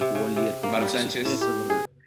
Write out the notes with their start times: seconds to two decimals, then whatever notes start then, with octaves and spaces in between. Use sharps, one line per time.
0.01 C3
0.15 C#3
0.36 C3
0.63 A#3
0.81 G3
1.25 A2
1.41 G4
1.70 G#4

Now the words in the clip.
jugó en Liverpool. Marc Sánchez.